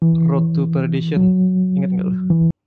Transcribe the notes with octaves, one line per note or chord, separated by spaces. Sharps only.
E3
F#3
E3